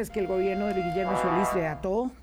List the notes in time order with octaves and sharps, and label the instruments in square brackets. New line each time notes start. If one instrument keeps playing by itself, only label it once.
[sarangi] F5
[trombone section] B2 E3